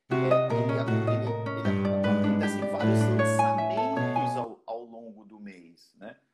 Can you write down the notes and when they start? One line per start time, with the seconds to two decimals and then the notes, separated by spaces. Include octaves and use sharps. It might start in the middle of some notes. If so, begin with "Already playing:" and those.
0.11 C3 F#4
0.31 D#5
0.50 A#2 A#4
0.69 C#4
0.88 A2 F#4
1.07 D#5
1.27 A#4
1.46 C#4
1.65 G2 G4
1.85 D5
2.04 G#2 B4
2.24 D4
2.43 G4
2.62 D5
2.80 A2 B4
3.01 D4
3.19 C#5
3.39 G#5
3.58 E5
3.77 A4
3.97 B2 C#5
4.16 G#5